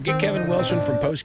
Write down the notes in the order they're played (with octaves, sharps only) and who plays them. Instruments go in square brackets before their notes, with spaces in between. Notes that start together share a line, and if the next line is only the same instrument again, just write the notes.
[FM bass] D#3 [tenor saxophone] C4
[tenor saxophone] D4
[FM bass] D3
[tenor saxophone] D#4
[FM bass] D3
[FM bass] C3 [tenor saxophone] D4
[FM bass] A#2 [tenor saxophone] C4
[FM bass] A#2 [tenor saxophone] D4
[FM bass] G#2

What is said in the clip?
get Kevin Wilson from post